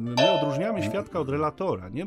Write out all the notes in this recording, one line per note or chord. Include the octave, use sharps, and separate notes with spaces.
C#5 D#5 E5 A5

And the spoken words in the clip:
my odróżniamy świadka od relatora, nie?